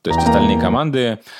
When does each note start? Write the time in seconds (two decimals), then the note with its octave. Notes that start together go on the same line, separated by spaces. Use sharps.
0.10 E2 A#5
0.18 G5
0.26 A#3 A#5
0.41 A#3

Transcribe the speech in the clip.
То есть остальные команды